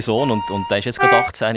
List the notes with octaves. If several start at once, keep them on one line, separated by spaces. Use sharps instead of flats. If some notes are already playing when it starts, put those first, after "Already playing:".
A#5
G4 F#5